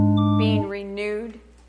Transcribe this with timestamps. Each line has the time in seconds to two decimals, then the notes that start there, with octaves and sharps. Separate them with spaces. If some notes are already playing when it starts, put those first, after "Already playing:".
Already playing: G#2 G#3 D4
0.17 D6